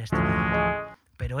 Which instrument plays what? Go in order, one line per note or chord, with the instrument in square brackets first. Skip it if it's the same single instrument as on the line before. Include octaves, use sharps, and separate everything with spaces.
[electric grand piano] A1 A3 C#6 [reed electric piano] D2 F3 [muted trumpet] G#3
[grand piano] G#4 D#5